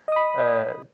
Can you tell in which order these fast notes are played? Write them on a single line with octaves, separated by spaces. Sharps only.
D#5 D#6 B5